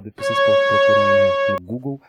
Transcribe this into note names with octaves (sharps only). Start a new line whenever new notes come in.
C#5